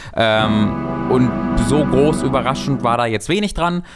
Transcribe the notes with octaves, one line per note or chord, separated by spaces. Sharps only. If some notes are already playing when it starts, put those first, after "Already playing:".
C#2 E3 F#3 G3 B3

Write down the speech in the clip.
Ähm, und so groß überraschend war da jetzt wenig dran.